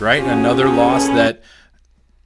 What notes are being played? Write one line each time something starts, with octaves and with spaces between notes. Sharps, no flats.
C#4 F4 G4
F#4 G#4
F4 G4
C#4 F#4 G#4
G4 A4
G#4 A#4
A4 B4